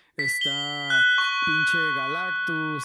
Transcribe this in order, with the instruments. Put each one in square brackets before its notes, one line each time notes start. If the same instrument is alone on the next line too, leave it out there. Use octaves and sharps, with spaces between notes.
[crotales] B6
G7
F#6
C#6